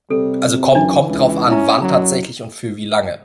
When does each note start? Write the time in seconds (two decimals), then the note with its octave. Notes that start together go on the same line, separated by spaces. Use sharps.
0.10 C3 G3 A4
0.75 F#2 E3 D4 D#4
1.09 C#2
1.48 C#4 E4 E5 A#5
1.82 F#2 F#3 A#5